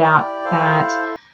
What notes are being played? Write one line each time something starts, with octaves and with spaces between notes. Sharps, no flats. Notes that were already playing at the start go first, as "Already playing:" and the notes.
Already playing: E4 G4 D5 G5
E4 A4 C5 F5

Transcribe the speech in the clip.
out that